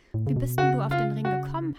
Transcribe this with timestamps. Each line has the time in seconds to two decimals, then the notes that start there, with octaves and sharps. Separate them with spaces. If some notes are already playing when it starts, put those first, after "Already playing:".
0.14 A2
0.27 C#3
0.36 B2
0.58 C#3 F#4
0.91 F4
1.25 F#4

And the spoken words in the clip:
Wie bist denn du auf den Ring gekommen?